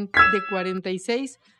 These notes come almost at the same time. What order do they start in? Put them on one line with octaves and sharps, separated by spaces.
B6 G#6 E6 E7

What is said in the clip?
46